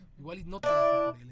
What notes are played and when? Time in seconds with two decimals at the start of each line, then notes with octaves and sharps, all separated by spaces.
0.63 D4
0.66 D5
0.69 E4